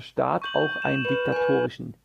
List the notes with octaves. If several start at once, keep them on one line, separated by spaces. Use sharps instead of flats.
C#6 G6 F#7
D#7 E7
B4
B4 G#5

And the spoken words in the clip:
Staat auch einen diktatorischen